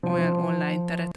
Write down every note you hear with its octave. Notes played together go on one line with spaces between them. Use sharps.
F3